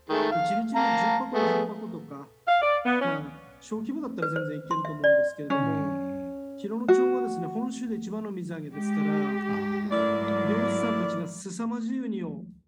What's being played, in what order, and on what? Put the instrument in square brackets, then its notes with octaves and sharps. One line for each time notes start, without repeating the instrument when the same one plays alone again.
[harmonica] D#3 G#3 A3
F5
F5 A5 A#5
A3 B3 G#4
[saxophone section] F5
D5
B3
C#4
[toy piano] B4
C5
C6
E5
D5
[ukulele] C#4
F#4
[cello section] G#3 G4
[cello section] G#2 F#3 A3 [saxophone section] E4 A#4 D5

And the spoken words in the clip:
1日に10箱20箱とか まあ小規模だったら全然いけると思うんですけれども、うん。広野町はですね本州で一番の水揚げですからああなるほど、漁師さんたちが凄まじいウニを